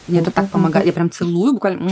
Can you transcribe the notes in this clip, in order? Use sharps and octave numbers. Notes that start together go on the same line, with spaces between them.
E3
G3
G3
F#3
G3